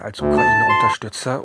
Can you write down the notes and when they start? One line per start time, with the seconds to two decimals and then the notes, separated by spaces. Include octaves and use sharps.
0.20 D2
0.37 A5
0.69 C6